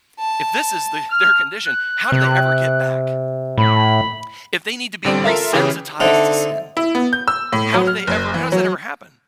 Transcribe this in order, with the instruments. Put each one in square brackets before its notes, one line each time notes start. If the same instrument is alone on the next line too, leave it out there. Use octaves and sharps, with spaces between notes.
[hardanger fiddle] A5
[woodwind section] F6
[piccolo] F#6
[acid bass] C3
[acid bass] A2 [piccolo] B5
[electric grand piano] A1 D3 G3 C4 D5 D7
F4 A4 A#4 E5 F5
C#3 E3 C#4 E4 G4 G#4
[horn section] D3 [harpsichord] C4 D#4 A4 [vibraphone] E5
[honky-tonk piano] E4
B3
G6
E6
A2
F#3
F6
F#1
E3
F#3